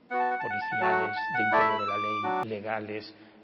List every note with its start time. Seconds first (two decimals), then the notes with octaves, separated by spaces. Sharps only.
0.10 B3 F#4 F#5
0.19 A5
0.30 F#5
0.40 A5
0.50 F#5
0.61 A5
0.71 F#5
0.81 F#3 A3 F#4 A5
0.92 F#5
1.16 A5
1.34 F#5
1.52 A3 E4 D5
1.60 E5
1.69 B5
1.79 E6
1.88 D6
2.23 F#3 D4 F#4